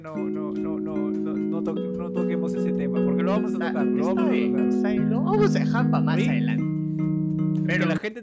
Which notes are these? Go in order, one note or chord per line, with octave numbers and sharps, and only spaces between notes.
G#3 D#4 F#4
G#3 D#4 F#4
G#3 D#4 F#4
G#3 D#4 F#4
F#3 B3 G#4 B4
F#3 B3 G#4 B4
F#3 B3 G#4 B4
F#3 B3 G#4 B4
G#3 B3 F#4
G#3 B3 F#4
G#3 B3 F#4
G#3 B3 F#4
D#3 G#3 B3
D#3 G#3 B3
D#3 G#3 B3
D#3 G#3 B3
D#3 F#3 D#4
D#3 F#3 D#4
D#3 F#3 D#4
D#3 F#3 D#4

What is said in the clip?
no, no, no, no, no, no, to- no toquemos ese tema. Porque lo vamos a Está- tocar, lo vamos a tocar. está bien, Lo vamos a dejar para más adelante. Pero que la gente